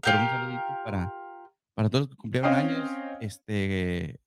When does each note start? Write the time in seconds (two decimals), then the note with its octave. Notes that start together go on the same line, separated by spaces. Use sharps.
0.03 F4 G4 A#4
2.43 C4 C#4 D#5 F5 G5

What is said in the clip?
pero un saludito para, para todos los que cumplieron años. Este,